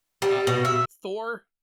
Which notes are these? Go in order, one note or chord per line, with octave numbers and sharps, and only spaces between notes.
G3
B2
E5